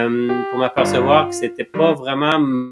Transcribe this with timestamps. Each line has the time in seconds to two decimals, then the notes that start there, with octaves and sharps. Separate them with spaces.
0.29 G4
0.77 G1 G2 G3 F4
1.74 D#3 G3